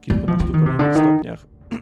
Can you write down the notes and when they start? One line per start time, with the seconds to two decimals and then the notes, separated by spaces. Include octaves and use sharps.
0.10 G3
0.28 F3
0.40 F3
0.54 D#3
0.66 C3
0.79 D3
0.95 D#3